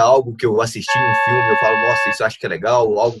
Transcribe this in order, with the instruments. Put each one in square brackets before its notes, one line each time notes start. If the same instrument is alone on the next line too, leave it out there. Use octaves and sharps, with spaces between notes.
[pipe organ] C#5 A5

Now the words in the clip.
algo que eu assisti um filme, eu falo, nossa, isso acho que é legal, algo